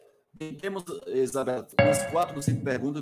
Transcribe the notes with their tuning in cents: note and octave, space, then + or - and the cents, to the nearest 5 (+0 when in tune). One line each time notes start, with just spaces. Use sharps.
C#5 +0 F5 -20